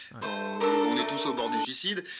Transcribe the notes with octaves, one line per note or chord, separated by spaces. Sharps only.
A3 C5
D4 A4 A#4
A3
D4 A4